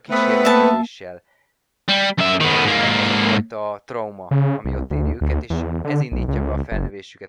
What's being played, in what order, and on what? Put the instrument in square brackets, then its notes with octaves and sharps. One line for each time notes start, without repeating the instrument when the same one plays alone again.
[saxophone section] A3 B3 [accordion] C4 B4
[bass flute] A#3 [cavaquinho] E5 A5
[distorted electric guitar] G3
F#2 E5
D#3 B3
G#2 A#3
[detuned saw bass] C#3
C2
D2
D2
E2
D3
B1
C#2
F#1